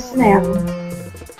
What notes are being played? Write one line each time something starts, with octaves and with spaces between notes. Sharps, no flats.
F3